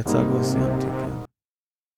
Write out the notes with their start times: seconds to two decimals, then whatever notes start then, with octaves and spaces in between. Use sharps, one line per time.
0.06 G#2 C3 G3 A#3 D#4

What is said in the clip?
יצא כבר סיימתי כן.